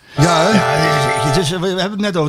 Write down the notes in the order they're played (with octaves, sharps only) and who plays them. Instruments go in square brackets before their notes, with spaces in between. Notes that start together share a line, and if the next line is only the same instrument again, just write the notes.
[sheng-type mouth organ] G4 A4 D5 E5 F5 D6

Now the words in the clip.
Ja, hè? Ja, het is, we hebben het net over.